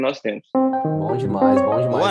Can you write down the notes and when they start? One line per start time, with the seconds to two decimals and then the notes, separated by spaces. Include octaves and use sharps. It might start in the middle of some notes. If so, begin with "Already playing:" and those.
0.55 C4
0.73 G5
0.85 D#3
1.09 G4
1.25 G2
1.41 C4
1.57 C#5
1.72 D#5